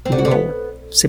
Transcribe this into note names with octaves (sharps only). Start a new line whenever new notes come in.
C4
D3
F#4
D3
B3